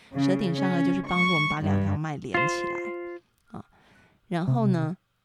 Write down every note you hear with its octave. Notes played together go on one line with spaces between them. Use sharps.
C#3
C#4
C#6
G2
F4 C5
C3